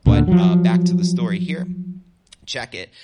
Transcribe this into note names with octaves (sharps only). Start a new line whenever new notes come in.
D2 A#2 D3
F3 F#3